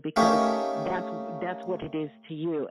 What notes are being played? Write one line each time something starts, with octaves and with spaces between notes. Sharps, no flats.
A3 A#3 C#4 D#4 G4 C#5